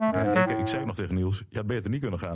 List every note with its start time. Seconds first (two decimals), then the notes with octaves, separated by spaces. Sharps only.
0.01 A3
0.12 F#2
0.24 G#2
0.35 F#3
0.46 A2